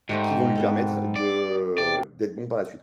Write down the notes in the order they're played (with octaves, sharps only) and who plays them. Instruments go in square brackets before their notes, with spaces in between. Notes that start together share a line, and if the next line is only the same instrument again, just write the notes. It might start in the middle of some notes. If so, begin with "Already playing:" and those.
[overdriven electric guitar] G#2 [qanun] G3 A3 C5
[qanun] B3 C4 A4
[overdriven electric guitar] D5
[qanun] C3 [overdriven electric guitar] D5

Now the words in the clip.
qui vont lui permettre d'être bon par la suite.